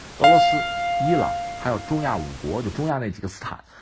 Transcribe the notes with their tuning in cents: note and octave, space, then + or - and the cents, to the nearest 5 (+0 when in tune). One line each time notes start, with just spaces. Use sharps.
F5 -5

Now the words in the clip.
俄罗斯、伊朗还有中亚五国，就中亚那几个斯坦，